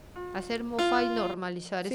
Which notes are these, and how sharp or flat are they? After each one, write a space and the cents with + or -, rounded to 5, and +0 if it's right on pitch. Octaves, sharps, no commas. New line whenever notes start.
F4 +45
F4 -10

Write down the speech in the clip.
hacer mofa y normalizar Sí.